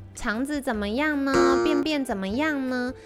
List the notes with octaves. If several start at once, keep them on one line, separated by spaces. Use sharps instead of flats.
A#2